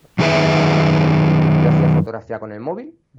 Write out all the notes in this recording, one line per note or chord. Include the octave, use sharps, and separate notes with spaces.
F#2 D#3 G#4 B4 E5